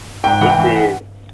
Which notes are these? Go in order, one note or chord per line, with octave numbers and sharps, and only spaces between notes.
G#2 G5
E3 F#5
G5
E3
F#5